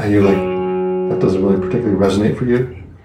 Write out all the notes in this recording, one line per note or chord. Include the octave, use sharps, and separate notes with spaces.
F#3 C#4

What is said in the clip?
and you're like, that doesn't really particularly resonate for you,